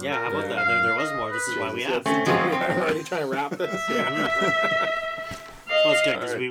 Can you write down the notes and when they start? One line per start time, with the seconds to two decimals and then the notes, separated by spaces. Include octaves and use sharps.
0.10 A#4
0.57 F5
0.98 D#5
1.32 B4
2.06 A3 C4 C#4
2.26 F3 F#3 G#3 B3 C4 F4
2.52 C4
3.61 E5
5.68 D#5 F5